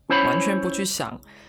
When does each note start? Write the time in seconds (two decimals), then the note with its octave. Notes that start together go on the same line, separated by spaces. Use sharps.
0.10 C#4 E4 C5 C#5 A#5 B5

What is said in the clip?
完全不去想